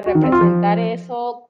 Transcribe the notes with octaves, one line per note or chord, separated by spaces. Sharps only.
F#4
D#3
C4
F4
F3